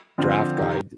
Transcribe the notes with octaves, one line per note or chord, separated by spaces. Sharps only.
D3 F3 C4 F4
C3 D#3